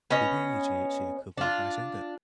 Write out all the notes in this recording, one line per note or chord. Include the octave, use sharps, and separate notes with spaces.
B3 C#4 C#5 D#5
D4 F4